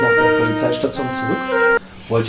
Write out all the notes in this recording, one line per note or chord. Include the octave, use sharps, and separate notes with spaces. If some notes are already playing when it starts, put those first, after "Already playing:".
Already playing: A#4
D#4
C4
C5
A#4